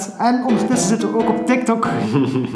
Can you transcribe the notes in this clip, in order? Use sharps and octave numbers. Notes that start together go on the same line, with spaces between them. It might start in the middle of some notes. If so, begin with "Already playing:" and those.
E4 F#4 G4 A4 B4 C#5
E3 G3 C#4 E4 F4
D#4
A#3 D#4 E4 B4
D#3 E3 G3 A#3 C4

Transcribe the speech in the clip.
En ondertussen zitten we ook op TikTok.